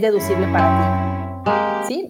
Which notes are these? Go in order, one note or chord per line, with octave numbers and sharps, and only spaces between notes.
F#2 C#4 E4
C4
G#3 A#3 G4